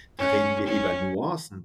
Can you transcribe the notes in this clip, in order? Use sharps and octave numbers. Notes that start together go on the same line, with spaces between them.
C#4
C#4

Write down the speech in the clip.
Da reden wir über Nuancen.